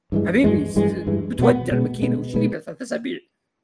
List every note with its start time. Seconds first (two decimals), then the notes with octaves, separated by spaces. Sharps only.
0.12 G2 E3 G#3
0.44 G2 E3 G#3
0.76 G2 E3 G#3
1.07 G2 E3 G#3
1.39 B2 G#3 B3
1.71 B2 G#3 B3
2.02 B2 G#3 B3
2.34 B2 G#3 B3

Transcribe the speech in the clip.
حبيبي بتودع الماكينة وش اللي بعد ثلاث أسابيع؟